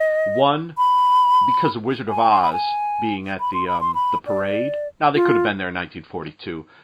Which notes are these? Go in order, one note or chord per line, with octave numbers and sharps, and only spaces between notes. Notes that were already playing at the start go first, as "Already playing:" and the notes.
Already playing: D#5
B5
G#5
C6
B5
G#5
B5
C6
B5
C6
B5
D5
F4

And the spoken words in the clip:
one because of wizard of oz being at the um the parade. Now they could have been there in 1942